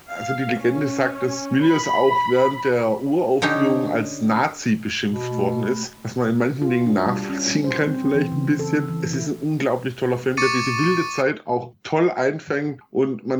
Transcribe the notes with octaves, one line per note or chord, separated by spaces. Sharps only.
F5
C#4
B5
D3 C#4 D#4 G4
B2
A3 B5
F4
D4
G3
C#4
C5
C4
E3
C#3
A4
E3
E4
C#6 D6 A6 C#7 D#7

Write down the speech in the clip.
Also die Legende sagt, dass Milius auch während der Uraufführung als Nazi beschimpft worden ist, was man in manchen Dingen nachvollziehen kann, vielleicht ein bisschen. Es ist ein unglaublich toller Film, der diese wilde Zeit auch toll einfängt und man